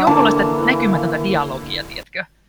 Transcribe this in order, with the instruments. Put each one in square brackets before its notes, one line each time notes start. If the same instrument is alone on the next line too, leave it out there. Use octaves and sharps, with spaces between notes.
[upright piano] D3 [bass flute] E3 [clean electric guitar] A#3 [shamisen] A5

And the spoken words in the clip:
jonkunlaista näkymätöntä dialogia, tiedätkö?